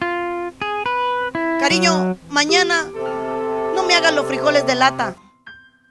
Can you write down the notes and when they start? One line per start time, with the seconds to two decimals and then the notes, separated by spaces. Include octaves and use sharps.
0.02 F4
0.62 G#4
0.86 B4
1.35 E4
1.71 F#3
2.49 G4
2.95 C3 A4